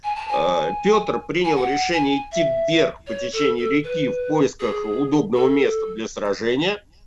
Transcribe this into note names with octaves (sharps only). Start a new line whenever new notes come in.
G#5
A5
G#5
G#5
F#5
G#5
E5
C#5
A4
A4
B4
G#4
A4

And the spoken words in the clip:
Э, Петр принял решение идти вверх по течению реки в поисках удобного места для сражения.